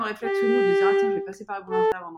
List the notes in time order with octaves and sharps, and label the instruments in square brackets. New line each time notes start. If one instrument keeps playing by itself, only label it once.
[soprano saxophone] G4
A4